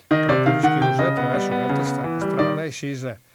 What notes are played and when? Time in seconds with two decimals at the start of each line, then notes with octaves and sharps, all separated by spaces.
0.11 D#3 D#5
0.29 C3 D5
0.46 D#3 F5
0.63 D#3 F#5
0.81 C3 G5
0.98 C#3 D#5
1.17 B3
1.34 G3
1.51 B3
1.69 C#3
1.86 B3
2.04 E3
2.21 G3
2.39 D#3 D5